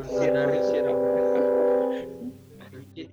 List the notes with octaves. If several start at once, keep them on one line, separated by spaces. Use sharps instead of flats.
C4 G4 G#4 B4 D5